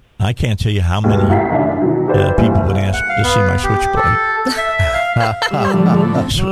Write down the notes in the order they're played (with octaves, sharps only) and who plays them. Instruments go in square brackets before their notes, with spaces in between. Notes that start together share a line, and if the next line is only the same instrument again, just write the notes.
[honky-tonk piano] D#2 B2 G#3 B3
A1 E4 F#5 A#5 B6 C7
F#2 D#3 D4
B2 D#3 E3 F#3
G4 A4 B4 C5 D5
F#1 C2 C3 E3 G#5
[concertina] F#5
F5
B3
G4
A4
E5
F5
[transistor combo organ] E5
[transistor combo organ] A2 D3 [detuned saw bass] F3
[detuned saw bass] C4